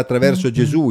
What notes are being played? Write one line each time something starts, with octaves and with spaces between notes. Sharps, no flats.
F#3
D3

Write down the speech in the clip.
attraverso Gesù,